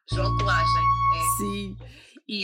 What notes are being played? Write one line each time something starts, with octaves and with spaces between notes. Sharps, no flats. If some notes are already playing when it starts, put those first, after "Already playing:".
A#1 C#6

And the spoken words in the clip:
João Colagem, é. Sim. e...